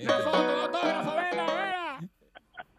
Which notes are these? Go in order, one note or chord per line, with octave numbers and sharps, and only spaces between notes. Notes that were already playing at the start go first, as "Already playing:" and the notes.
C#5 D#5
F#3 B3 D#4 B4 C#5
G3 B3 D#4
E3 G#3
C#5 D#5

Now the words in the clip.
Una foto, un autógrafo, venla, venla.